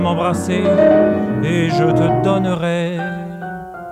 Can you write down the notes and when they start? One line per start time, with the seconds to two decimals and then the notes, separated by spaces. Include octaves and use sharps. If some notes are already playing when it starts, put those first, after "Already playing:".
Already playing: F#2 F3 D4
0.12 F3
0.32 F#2
0.51 G#3
0.65 D4 D5
0.71 F3
0.78 D#4 D#5
0.91 G#3 F#4 F#5
1.11 F#2
1.30 B1
1.50 B1
1.69 F3 F4 F5
1.89 B1 D#4 D#5
2.08 B1 F#4 F#5
2.29 F3